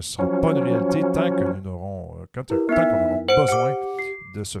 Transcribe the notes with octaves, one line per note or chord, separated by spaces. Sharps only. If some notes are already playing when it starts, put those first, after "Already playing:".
F3 F#3 C#4
E4 G4 A#4 B4
B3 D#4 E5
C5 F#5 D7
G4 F#5 D6 C#7
C7